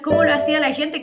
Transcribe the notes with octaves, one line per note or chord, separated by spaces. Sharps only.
D5 E5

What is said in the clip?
cómo lo hacía la gente